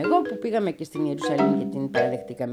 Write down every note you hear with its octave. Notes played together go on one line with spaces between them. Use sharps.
D#4 G#4
B4
F4
D#4 B4 F#5
G3 G#3 C#4 G4 E5 F#5
A#4 B4 D5 E5 F#5